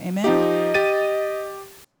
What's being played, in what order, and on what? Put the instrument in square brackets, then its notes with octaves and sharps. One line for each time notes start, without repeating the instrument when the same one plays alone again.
[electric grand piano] F3 D#4 G4 [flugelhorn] D#5
[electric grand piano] G4 A6 D#7